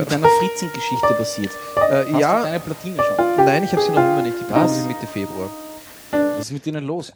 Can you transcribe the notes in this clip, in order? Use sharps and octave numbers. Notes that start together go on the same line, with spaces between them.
A#4
D5
D5
D#5
D5
F4
G4
G#4
F4
D#4
D4